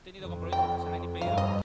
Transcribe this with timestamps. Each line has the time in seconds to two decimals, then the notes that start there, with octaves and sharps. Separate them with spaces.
0.20 F2
0.52 G5
1.21 G2 F5
1.38 D#5